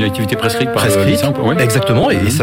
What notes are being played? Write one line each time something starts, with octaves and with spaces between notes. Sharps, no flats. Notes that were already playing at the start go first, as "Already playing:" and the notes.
Already playing: C4
A3
A#3
A#3
A#3
C4
D4
D4
C4
A#3
A3
A3
G3
D3
F3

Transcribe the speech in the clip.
une activité prescrite par euh, prescrite, exactement, et, mhm. ça